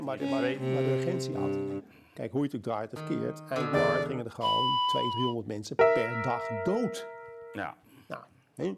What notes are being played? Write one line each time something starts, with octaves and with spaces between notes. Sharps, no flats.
C#4
C3
G2
D#3
B2 D3
E2 D5
B5
A#4 E5